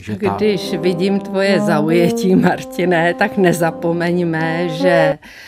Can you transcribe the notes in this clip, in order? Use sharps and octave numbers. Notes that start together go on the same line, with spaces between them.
G#2 E3 G3
C4
G3
G#3
A#3
C4
G2 F3
C4
C#4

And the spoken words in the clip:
Že ta... Když vidím tvoje zaujetí, Martine, tak nezapomeňme, že